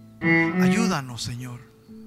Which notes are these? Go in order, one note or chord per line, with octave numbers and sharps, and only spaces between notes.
E3
F#3